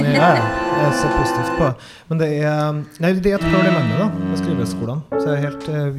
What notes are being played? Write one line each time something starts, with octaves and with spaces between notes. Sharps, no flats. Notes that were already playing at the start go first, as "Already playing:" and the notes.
A2 E3 C4 F4 A5 F#6
E3 D#4 E4
F#2
C#4 A4